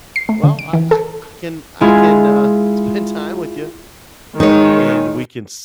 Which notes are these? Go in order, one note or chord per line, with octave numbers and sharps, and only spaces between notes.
C7
A3
D3
D7
E3
A4
G#3 E4 F4 G#4
D#3 G#3 D#4 C#5